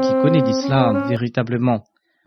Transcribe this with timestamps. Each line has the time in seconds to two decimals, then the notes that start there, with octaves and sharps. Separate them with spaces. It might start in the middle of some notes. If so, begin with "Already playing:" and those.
Already playing: C4
0.62 C#4
0.78 C4
0.93 C#4